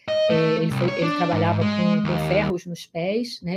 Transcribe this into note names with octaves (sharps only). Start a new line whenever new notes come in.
D#5
A3
C2
C#5
D4
G#2
G#3
D#2